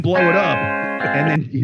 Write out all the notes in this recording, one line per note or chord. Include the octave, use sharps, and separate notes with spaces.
G#3 C#4 F4 C5
G#3 C4 F4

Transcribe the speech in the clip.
blow it up, and then